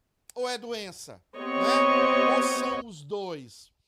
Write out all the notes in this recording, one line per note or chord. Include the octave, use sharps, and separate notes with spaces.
B3 C4 G4 C#5 D#5